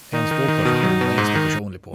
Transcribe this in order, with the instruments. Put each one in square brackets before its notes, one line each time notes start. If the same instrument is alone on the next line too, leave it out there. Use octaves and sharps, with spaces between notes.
[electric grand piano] D#3 [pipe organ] D#4
[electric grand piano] D#3
D#3
B2
F#3
B2
G#2
D#3